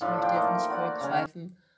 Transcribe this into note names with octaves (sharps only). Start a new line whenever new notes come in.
A2 F3 D4 F4
C5 G5
A3 A#3 D#4
F#4 D5 F#5
C#3 C#4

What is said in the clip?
Ich möchte jetzt nicht vorgreifen